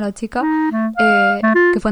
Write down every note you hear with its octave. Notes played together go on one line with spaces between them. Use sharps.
D#4
A3
F5
A3
F4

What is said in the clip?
la chica, eh, que fue